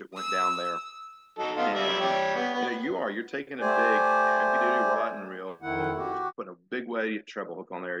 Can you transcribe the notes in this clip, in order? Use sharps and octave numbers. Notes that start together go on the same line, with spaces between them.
D#6 E6
F#3 D#4 A4
B3 D#4 F4
G3 D5 E5
G3 G4 C#5
B3
B3
A3 G4 C5 D5 G#5
F2 D#3 E4 F#5
F#4 G4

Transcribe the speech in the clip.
It went down there, and you know, you are you're taking a big heavy duty rod and reel. You're putting a big weight treble hook on there.